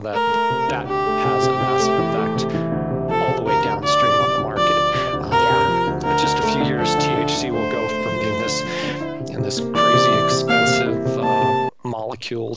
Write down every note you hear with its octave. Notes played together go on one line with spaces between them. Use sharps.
A3 A#4
A3
C3
D2
D2 G4
A3
C3
C3
C3
A3
E3
A3
C3
E3
D2
C3
F3 A4
C3
D2 A#4
D2
D2 D5
C3
C3
D2
F3 D5
D2
C3
D2
C3 A#4
C3
F3
D2
D2 A#4
D2
A3
D3
F3 A4
D3
D3
D2
A3 C5
A3
A3
F3
A3
D3
F3
D3
E4
C3
C3
A#3
E3 D5
C3
E3
C3
A#3 F5
C3
E4
C3
A#3 A5
C3